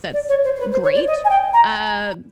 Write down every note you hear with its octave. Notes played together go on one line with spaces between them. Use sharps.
D5
C#5
C5
C5
B4
C5
C#5
D5
D#5
G#5
G5
A#5